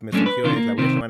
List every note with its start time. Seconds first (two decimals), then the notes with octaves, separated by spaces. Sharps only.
0.12 F#3 G#3 A3 C#4 D4
0.26 B4
0.44 C3 D#3 D4 F4
0.56 A#3
0.78 C3 D#3 C4